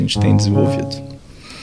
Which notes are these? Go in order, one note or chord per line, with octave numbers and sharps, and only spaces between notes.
G#2
C#3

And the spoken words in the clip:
gente tem desenvolvido.